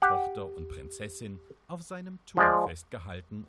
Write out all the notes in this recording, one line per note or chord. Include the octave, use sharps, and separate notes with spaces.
G4 F#5
F3 G#3 D5